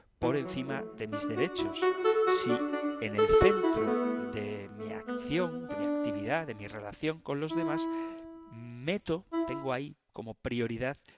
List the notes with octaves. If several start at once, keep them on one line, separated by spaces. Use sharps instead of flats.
E3
F#3
A3
D4
F#4
E4
F#4
A4
F#4
D4
D4
A4
A4
F#4
E4
A3
B3
A3
B3
B3
D4
E4
E4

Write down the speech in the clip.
por encima de mis derechos, si en el centro de mi acción, de mi actividad, de mi relación con los demás, meto, tengo ahí como prioridad